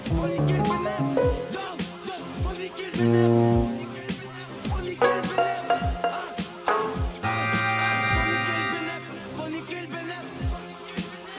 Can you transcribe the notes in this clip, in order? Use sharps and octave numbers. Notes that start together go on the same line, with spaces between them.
E3
C#5
D2
G#3
C6
D#5
C#3
B4
A#2
B3 C#5
F5
F5
F5
G#3 A3
A2 G4 F5 G5 D#6 A#6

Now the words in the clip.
faut niquer le bénéf. Donc, donc, faut niquer le bénéf. Le bénéf.